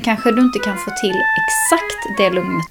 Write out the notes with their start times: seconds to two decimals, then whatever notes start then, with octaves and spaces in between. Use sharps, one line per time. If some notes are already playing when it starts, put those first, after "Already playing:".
0.19 E6
0.38 D#6
0.58 B4
0.73 F4
0.88 F#5
1.09 A5
1.66 B5
1.80 G#4
1.98 A#5
2.15 C#5
2.32 F4
2.50 C6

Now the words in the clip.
kanske du inte kan få till exakt det lugnet